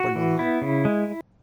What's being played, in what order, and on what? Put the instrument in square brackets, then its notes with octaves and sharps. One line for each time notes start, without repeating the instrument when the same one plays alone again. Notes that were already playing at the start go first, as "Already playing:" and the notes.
Already playing: [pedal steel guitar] F#4
E3
B3 E4
C#3
G#3